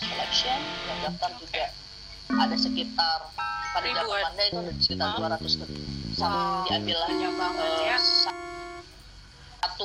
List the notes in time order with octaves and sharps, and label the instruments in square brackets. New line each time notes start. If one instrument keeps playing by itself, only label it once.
[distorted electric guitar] F3 A3
[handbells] A3 C4
[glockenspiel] G#5 A#5 E6 G6
A#6 C#7
A#5 D#6 E6 G#6
[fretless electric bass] F3
C#2
F#2
A2
D#2
D2
C#2
A1
F2
F3
G#2
[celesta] D#4 F#4 [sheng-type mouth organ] F4 C#6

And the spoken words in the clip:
selection. Yang daftar okay. juga ada sekitar pada Anda itu ada sekitar huh? 200 lebih. Wow, diambillah uh, ya. satu